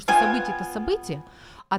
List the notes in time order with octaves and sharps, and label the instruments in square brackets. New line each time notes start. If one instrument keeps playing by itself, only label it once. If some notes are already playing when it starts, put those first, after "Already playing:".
[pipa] B3 F4 G5 G#5